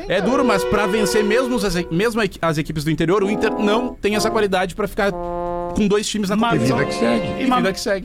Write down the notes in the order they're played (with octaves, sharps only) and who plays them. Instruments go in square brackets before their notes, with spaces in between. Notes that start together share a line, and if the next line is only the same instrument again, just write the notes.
[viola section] F#4 A#4 B4
[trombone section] B3 C4 D4 E4 G#4
A#2 D3 G3 G#3 F4
[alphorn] F3
[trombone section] D2 [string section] G3 F4 C5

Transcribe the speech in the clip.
é duro, mas pra vencer mesmo as, mesmo as equipes do interior, o Inter não tem essa qualidade pra ficar com dois times na Mas- competição. Vida que segue. E, E vida que segue.